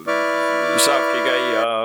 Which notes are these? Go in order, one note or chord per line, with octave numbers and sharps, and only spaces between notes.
E4 B4 D5 C#6 D6 F6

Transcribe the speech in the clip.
saabki käia,